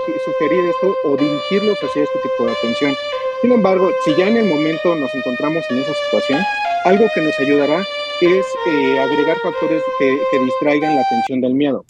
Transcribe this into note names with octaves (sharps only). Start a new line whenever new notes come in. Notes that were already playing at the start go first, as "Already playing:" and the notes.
Already playing: C5
D5
C5
D5
C5
C5
D5
D5
D#5
D5
G#5
F5
D#5
D5
C5
A#4
C5
C5
G5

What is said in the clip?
sugerir esto o dirigirlos hacia este tipo de atención. Sin embargo, si ya en el momento nos encontramos en esa situación, algo que nos ayudará es eh, agregar factores que, que distraigan la atención del miedo.